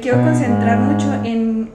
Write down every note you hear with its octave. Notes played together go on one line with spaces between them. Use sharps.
B2
G#2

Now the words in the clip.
quiero concentrar mucho en